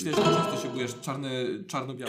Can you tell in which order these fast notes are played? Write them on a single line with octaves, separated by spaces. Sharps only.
F4 G#3 D#3 E4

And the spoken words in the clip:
Myślę, że ty często się bujesz czarny, czarno-biały.